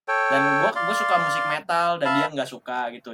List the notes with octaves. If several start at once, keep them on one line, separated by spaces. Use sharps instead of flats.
A4 C#5 G5
D5 F5 C6
E5 F5 A5 B5